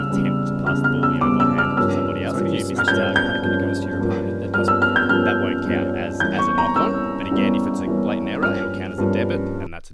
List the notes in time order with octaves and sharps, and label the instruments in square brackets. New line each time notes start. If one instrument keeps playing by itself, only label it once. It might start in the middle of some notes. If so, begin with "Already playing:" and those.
Already playing: [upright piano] C#3 G3 E6 F6
E2 C#3 G3
E2 C#3 G3 F6
F6
E6
E2 C#3 G3 D6
E6
F6
G2 F3 A#3 C#4 E6
G2 F3 A#3 C#4
F6
G2 F3 A#3 C#4 G6
G6
G2 F3 A#3 C#4
G2 F3 A#3 C#4
G2 F3 A#3 C#4 F6
E6
F6
G6
G2 F3 A#3 C#4 F6
G2 F3 A#3 C#4
E2 E3 G3 A#3 C#4 G6
C#6
A#5
E2 E3 G3 A#3 C#4 E6
E2 E3 G3 A#3 C#4
E2 E3 G3 A#3 C#4
G2 F3 A#3 C#4 F6
G2 F3 A#3 C#4